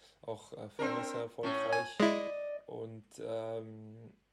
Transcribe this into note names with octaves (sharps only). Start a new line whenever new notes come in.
C4 D4 A#4
A2 C#4
G#5
G#3 E4 D5 D#5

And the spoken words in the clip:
Auch äh, vorne sehr erfolgreich. Und ähm,